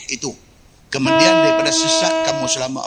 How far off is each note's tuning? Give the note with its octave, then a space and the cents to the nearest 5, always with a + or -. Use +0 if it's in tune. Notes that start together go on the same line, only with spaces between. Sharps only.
E4 -30
E4 -35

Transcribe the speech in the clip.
itu Kemudian daripada sesat kamu selama